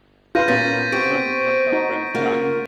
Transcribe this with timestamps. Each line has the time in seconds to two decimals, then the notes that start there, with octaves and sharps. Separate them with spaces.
0.35 F4 B4 C6 G6 A#6 D#7
0.48 A#2 B3 C#4 A#4 A6 B6
0.92 C4 F#4 G4 C5 C#6 D7
1.72 D#4 F#4
2.15 C#3 A#3 F4 F#4 A#4